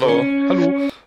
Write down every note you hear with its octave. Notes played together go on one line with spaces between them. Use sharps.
C#4